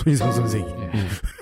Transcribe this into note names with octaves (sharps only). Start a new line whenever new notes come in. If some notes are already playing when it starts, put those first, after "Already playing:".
F2 F3 A#3 C#5 C#6